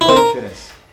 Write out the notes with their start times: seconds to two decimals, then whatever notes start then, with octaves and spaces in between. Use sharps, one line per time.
0.01 E4
0.09 C4
0.16 A#4